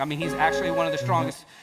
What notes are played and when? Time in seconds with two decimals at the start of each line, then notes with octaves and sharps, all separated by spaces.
0.22 A1 C4 G#4 C#5
1.00 B2 C7
1.17 C3 C4 C#5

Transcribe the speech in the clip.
I mean he's actually one of the strongest